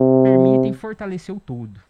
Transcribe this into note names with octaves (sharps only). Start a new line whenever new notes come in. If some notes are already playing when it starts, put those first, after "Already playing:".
Already playing: C3